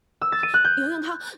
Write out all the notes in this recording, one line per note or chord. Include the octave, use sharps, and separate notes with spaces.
E6
A6
D#7
F#6
G6